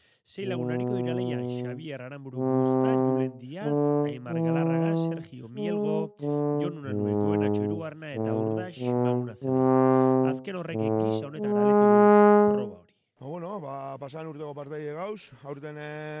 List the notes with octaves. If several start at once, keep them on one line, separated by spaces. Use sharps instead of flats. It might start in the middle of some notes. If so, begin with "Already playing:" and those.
B2
C3
D3
E3
G#3
D3
G#2
A2
B2
C3
A2
G#3